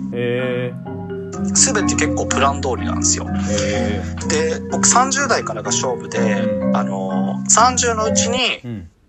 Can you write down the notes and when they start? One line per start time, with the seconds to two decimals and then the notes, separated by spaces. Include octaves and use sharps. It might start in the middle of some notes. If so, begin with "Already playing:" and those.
Already playing: C3 G3 C4
0.38 C3 F3 A#3
0.86 G2 F3 C4 G4
1.10 G4
1.33 F2 D3 G3 F4
1.58 D4
1.81 F2 C3 A#3 D4
1.94 F4
2.06 C5
2.30 F2 F3 A#3
2.77 F2 F3 A#3 D4
3.02 F4
3.26 F2 D3 G3
3.49 C5
3.74 F2 F3 A#3
4.21 A#2 G3 C4 A#4
4.46 A#4
4.70 A#2 G3 C4 G4
4.93 F4
5.18 G2 D3 A#3 F4
5.42 F4
5.65 A#2 F3 A#3 G4
5.89 A#4
6.13 A#2 G3 C4 C5
6.38 C5
6.61 C3 G3 C4 D5
7.09 C3 G3 C4
7.57 F2 F3 C4
8.00 D5
8.05 G2 G3 A#3 C5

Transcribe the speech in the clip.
えすべて結構プラン通りなんですよ。で、僕30代からが勝負で、うんあのー、30のうちにうん